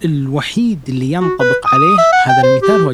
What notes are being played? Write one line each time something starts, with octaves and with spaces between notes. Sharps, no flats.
F#4
B4
D#6
E5
F#5
G5
C5
G4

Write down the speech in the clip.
الوحيد اللي ينطبق عليه هذا المثال هو